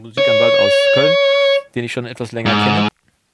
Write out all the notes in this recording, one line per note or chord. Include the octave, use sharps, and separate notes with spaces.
C#5
G#2